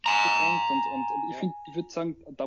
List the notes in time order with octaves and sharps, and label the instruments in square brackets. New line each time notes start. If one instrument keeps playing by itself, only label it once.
[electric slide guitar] G#5 A#5